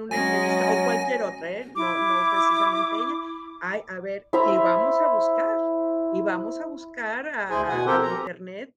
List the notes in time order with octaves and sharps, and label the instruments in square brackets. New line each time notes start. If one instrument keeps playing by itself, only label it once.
[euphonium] F#3 [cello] G#3 C#4 [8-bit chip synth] G#5 A#6
[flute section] E4 D6
[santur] E4 C5 E5 A#5
[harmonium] D2 E4 G#4 C5 G#5
B2 F#5 G#5
C4 G4 A4 A#4 C5 G5
A#5